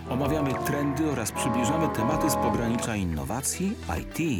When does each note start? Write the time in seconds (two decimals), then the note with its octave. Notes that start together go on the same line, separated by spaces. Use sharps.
0.05 F#2 D3 F#3 A3 G4
0.21 G4
0.37 F#4
0.53 F4
0.69 F#2 D3 F#3 A3
1.33 B2 G#3 C#4 E4
1.50 D#4
1.65 D4
1.81 D#4
1.97 B2 G#3 C#4 E4
2.19 D#4
2.41 D4
2.62 C#3 E3 A3 C#4